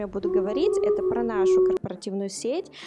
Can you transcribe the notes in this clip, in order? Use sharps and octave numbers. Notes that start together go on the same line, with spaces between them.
F4
F#4
F#4
G#4
G4
G#4
F#4
F#4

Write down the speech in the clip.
я буду говорить, это про нашу корпоративную сеть,